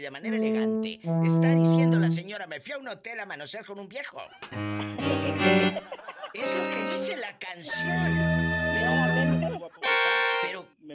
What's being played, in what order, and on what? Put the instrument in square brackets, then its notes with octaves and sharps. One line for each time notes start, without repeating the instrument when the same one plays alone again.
[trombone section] A3
E3
[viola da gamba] G#2
G2 D#3 C#4
F#3 G3 D4
[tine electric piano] G3 C#4 [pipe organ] D#4 E6 [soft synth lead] C5
[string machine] E2 D#5 [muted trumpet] A5
[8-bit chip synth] A#4 C5 G5 [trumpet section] F#5 A5 C#6